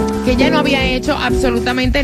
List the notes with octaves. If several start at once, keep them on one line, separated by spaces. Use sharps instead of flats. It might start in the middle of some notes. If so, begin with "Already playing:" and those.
Already playing: C#2 A4
C3 F3 A#3
B1
B2 F#3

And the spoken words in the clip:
que ella no había hecho absolutamente